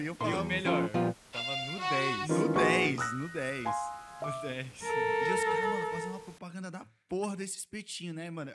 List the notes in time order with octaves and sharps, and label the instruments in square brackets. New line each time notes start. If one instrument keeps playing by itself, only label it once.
[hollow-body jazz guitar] A#2 C6
E2
F3 C#4 F4 A4
A#2 F3 G3 B3 F4
[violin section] F5
F#4
[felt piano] D#3 E3 C#4 F4
A#1 F#4 G#4 B4 C6 C#6
D#6 E6 F#6 A#6
F5 G#5 C6
E5 D6
[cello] A4 A#4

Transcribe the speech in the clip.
E eu E falava, o melhor, tava no 10. No 10, no 10. no 10. E os caras, mano, fazendo uma propaganda da porra desse espetinho, né, mano?